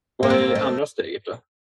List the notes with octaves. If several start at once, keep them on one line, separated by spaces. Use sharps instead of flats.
A#3
C4
A#3
A3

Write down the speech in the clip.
Vad är andra steget då?